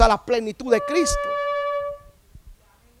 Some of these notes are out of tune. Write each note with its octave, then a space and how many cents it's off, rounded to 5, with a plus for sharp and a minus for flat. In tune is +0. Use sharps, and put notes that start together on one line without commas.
D5 -35